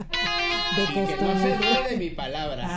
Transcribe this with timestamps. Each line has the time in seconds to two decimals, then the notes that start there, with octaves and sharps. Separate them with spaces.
0.14 F4 B4
0.27 G#4
0.39 G4
0.52 G#4
0.88 G4
1.63 F4